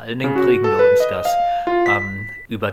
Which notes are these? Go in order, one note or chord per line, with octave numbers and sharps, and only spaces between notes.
C#3
F#4
A4
B4
D#5
F5
F4
B6